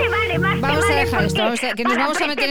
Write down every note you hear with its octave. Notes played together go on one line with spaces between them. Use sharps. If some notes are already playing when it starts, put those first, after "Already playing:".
Already playing: F2 A#4
C#3 F3
F2 A#4
D#3 F#3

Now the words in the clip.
te vale, más te vamos a dejar esto, vamos a- que nos vamos a meter